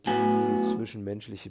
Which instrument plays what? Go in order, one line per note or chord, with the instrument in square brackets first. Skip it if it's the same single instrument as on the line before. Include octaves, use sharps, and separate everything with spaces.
[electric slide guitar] F#2 A2 B3 F#4 G#5